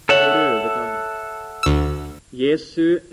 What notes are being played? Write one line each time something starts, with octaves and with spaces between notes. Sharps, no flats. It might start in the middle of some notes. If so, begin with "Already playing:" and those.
A4 C#5 E5 F#5
D2 E6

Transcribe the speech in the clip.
røvet han. Jesu